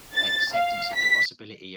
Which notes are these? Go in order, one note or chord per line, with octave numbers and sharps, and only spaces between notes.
A6
F5
B6